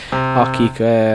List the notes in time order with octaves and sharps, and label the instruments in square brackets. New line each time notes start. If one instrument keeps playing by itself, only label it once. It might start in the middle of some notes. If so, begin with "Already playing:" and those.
[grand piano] C3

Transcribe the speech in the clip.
akik